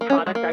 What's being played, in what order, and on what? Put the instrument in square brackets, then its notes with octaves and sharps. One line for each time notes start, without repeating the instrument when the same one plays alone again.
[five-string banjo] A#3
C#4
A#3
G#3
A#3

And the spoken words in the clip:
product I